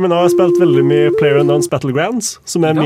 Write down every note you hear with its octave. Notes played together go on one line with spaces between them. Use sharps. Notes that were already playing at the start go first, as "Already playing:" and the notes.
F4
A4
F4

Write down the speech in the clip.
Men nå har jeg spilt veldig mye Player Unknowns Battlegrounds, som er da.